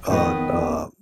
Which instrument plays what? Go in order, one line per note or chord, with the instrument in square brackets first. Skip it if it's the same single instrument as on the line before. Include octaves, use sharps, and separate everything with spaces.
[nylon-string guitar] D#3 B3 D#5